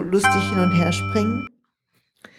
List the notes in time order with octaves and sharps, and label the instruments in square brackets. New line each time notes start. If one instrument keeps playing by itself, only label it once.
[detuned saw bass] G2 [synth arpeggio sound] G5 C6 G6 [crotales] E6 D7